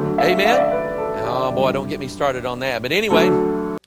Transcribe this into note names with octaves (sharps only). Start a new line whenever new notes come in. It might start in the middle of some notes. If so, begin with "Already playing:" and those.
Already playing: D2 D3 F#3 A3
E5
E5
D5
E5
B4
A4
G4
F#2 D3 G3
D2 D3 F#3 A3 A4